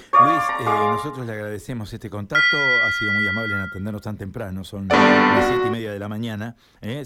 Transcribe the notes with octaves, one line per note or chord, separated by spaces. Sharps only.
C#5 D5 F5
C6
A#5
G#3 F5 D6
F6 B6
G#1 G2 B3 A4 D5 F#5
F#4